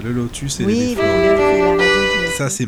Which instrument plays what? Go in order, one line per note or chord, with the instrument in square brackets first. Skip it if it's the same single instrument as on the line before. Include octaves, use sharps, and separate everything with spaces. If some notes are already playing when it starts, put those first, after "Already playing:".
[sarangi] E4 [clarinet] G4
[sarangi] D4
B4